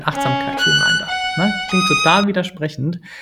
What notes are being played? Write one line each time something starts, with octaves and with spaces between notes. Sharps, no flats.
C#4
F#6
F#5
D#6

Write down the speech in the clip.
einen Achtsamkeitsreminder. Ne? Klingt total widersprechend.